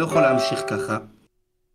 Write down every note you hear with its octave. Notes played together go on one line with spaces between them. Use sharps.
G4 C#5 E5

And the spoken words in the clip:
יכול להמשיך ככה.